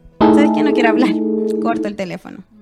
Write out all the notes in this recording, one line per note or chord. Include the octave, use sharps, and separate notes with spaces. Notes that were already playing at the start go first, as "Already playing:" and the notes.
A3 D#4 E4 G#4 A4